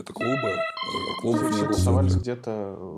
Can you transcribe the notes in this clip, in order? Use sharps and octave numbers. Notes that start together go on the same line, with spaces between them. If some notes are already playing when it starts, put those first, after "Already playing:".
E5
C6
D#4
F#2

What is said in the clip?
Это клубы, а клубов Все, не все было. тусовались где-то